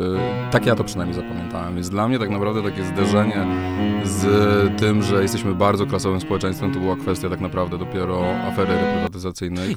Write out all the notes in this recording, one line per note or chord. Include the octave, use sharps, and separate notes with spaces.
B2
G#2
A#2
B2
D#3
G#2
F#2
G#2
F#2
G#2
A#2
C#3
D#3
C#3
D#3
D#3
B2
F#3 A#3
G#3 B3